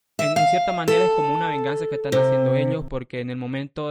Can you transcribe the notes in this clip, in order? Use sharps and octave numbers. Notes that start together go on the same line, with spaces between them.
E5
F5
A4
C3